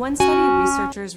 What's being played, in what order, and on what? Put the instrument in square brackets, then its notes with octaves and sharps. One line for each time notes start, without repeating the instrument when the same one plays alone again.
[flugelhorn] C#4 [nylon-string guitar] F#4 G#5